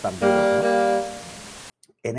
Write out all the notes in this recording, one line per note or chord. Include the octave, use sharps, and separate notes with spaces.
G3 A#3
G3 A#3